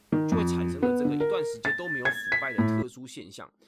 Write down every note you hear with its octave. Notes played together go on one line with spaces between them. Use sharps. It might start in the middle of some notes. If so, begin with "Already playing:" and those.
D#3
F2
B3
D3
A#4
A6
G#6
B6
A2